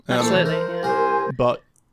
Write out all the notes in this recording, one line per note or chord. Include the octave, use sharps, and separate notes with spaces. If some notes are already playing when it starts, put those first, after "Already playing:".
E3 A3 A4 C5
A#4
C2 A#4 C5 G#5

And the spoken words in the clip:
Um, Absolutely, yeah. But